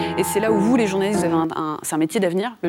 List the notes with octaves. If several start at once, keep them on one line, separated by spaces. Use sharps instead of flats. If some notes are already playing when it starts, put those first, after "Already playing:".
Already playing: F2 E3 G#4
F2 E3
F2 E3 F4